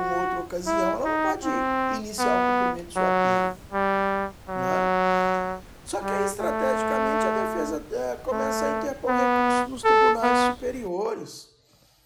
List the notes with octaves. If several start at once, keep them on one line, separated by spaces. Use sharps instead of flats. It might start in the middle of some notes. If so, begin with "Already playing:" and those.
Already playing: F#4
E4
D#4
C4
B3
F#3
G3
F#3
G3
A3
A3
B3
A4
B3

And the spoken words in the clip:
uma outra ocasião, ela não pode iniciar o cumprimento de sua pena. Não é? Só que aí, estrategicamente, a defesa é, começa a interpor recursos nos tribunais superiores,